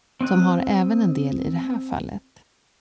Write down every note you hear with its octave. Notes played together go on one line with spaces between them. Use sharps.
C4 D#5 F#6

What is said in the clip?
som har även en del i det här fallet.